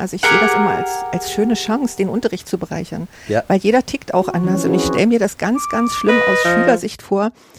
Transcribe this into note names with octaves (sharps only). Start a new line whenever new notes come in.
G4 G#4 A#4 F#5
F#4
E3 F3 C#4
C4 C#4 E4 F#4 G#4
D6
B4 D#5
F3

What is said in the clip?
Also ich sehe das immer als, als schöne Chance, den Unterricht zu bereichern. Ja. Weil jeder tickt auch anders. Und ich stelle mir das ganz, ganz schlimm aus Schülersicht vor,